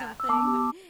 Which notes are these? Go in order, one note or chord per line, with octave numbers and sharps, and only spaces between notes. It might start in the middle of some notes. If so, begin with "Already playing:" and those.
E6
B3 A5 D6
G4